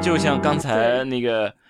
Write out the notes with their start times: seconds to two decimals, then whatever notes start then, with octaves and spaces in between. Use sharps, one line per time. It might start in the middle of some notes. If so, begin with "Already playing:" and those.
Already playing: F#2 E3
0.17 G3
0.45 E3